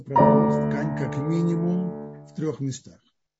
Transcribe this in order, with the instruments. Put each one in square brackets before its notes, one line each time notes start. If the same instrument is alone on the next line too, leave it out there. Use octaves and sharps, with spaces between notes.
[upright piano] D2 D5 A#5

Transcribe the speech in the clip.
проткнуть ткань как минимум в трех местах.